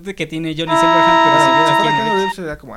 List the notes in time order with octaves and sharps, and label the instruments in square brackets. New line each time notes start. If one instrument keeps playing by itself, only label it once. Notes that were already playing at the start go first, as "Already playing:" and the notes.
[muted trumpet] E4 [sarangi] A#5